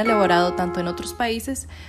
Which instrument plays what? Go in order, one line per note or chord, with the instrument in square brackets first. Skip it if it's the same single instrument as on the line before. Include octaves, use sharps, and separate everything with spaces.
[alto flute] F4 [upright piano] G#4 E6 C#7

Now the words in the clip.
elaborado tanto en otros países